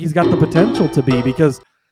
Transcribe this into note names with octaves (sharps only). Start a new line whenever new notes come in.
A1 D2 C3
C#4 E4 G4
A4 G5
G4 B4 E5 A#5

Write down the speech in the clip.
he's got the potential to be because